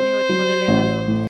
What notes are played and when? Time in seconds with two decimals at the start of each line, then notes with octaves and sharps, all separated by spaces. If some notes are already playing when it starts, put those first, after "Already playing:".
Already playing: C4 C5
0.29 F#3
0.68 A1
1.08 A2